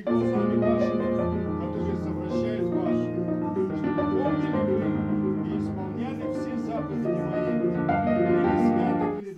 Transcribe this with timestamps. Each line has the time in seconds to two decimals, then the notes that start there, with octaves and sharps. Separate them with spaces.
0.07 A#2 D5
0.21 C4
0.35 G#3
0.49 A#2
0.62 A#2 D#5
0.77 C4 D5
0.91 G#3
1.00 A#2 C5
1.18 F2 D5
1.32 G#3
1.46 D#3
1.61 C4
1.74 F2
1.88 G#3
2.02 D#3
2.16 C4
2.30 A#2 C5
2.45 A#3
2.58 F3
2.72 D#4
2.85 A#2 D#5
3.00 A#3
3.14 F3
3.28 D#4
3.42 G2
3.56 G3
3.70 D#3
3.84 D4
3.98 G2 D5
4.12 G3
4.25 D#3 D5
4.40 D4
4.53 G#2 C5
4.68 G3
4.82 D#3
4.95 G#2
5.09 G#2
5.23 G3
5.37 D#3
5.51 G#2
5.66 D#3
5.79 D4
5.94 A#3
6.07 D#3
6.21 D#3 C5
6.35 D4
6.49 A#3
6.63 D#3
6.77 D3 D5
6.91 A#3
7.05 F3 D#5
7.19 D3
7.33 D3 D#5
7.47 A#3
7.60 F3
7.74 D3
7.88 G2 F5
8.03 A#3 D#5
8.16 F3
8.26 F4
8.31 D4
8.44 G2 G4
8.58 A#3
8.73 F3
8.86 D4
9.01 G#4